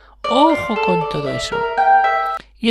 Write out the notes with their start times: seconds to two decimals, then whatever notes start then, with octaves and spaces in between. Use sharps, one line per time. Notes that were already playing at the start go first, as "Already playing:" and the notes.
0.24 D5
0.49 F4
0.76 A4
1.01 D5
1.26 E5
1.52 A#4
1.78 G5
2.04 E5